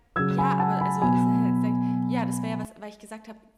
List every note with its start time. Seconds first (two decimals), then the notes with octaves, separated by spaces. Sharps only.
0.16 C#3 F#3 E6 G#6
0.38 G#5 B5
0.59 F#5 A5
0.81 G#5 B5
1.02 B2 F#3 G#5 B5